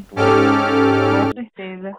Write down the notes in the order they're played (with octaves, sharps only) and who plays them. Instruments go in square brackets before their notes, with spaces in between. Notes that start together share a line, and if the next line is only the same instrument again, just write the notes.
[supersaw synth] G#2 C#4 G4 A4 D6 F6